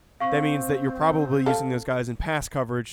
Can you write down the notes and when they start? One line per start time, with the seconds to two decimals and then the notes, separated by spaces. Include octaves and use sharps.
0.20 C4 F5 C#6
1.46 A4 F5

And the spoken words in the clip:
that means that you're probably using those guys in pass coverage.